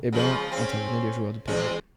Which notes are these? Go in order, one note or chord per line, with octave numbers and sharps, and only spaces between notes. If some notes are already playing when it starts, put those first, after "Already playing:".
C#3 F3 G#3
C4 C#4
E2 G#3 C#4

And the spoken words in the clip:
Et ben, intervenaient les joueurs du PSG.